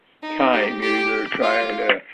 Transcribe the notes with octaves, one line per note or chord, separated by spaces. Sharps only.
D#4
G4
G4
F4